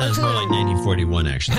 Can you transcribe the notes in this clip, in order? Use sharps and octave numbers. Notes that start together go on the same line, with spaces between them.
D#6
D6
C6
A#2 F3 A#5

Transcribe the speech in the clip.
Sounds more like 1941, actually.